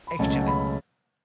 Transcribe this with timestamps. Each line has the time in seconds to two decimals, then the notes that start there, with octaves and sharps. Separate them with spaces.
0.07 B5
0.19 C#2 B2 F#3 A3 C#4 A5
0.47 B5